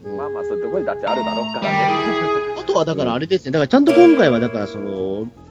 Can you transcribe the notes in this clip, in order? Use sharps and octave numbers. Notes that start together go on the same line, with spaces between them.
G#4
A3 A#5
D#3 G3
E4 G#4
A#3 E4 C#5